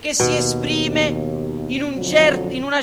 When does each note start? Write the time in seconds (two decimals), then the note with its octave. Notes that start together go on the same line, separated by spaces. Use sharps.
0.20 D#2 B2
1.95 F2 D3 F#3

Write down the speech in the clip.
che si esprime in, un cer- in una